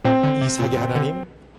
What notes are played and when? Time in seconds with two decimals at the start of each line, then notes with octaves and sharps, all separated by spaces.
0.04 A#2 C4
0.23 D3
0.41 C3
0.59 A#2
0.77 A#2
0.95 D3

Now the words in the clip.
이삭의 하나님,